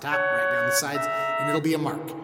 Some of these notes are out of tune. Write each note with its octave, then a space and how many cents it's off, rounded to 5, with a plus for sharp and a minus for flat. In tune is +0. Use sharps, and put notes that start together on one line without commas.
C#5 +10 F#5 +25
E5 +0 A#5 +0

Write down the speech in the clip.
top, right down the sides, and it'll be a mark.